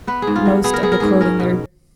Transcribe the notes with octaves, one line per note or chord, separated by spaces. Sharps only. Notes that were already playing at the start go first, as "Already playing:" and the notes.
B3 B4
G#4
G#2
F4
F#3
B3 G#4
A#4
B3 G#4
A#4
G#2 G#4
C#4 A#4
B2